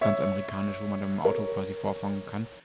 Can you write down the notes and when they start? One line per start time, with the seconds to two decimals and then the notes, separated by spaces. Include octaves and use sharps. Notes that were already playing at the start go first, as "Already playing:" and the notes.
0.01 C#5 E5
1.24 A#4 C#5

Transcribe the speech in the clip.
ganz amerikanisch, wo man dann dem Auto quasi vorfangen kann.